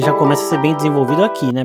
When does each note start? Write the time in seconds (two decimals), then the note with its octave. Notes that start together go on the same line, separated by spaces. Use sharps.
0.02 G3 G#3 E4 A4
0.24 G4 A#5
0.51 G4 G5 A#5
0.64 B4
0.81 G4
1.08 B4 E5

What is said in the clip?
já começa a ser bem desenvolvido aqui, né?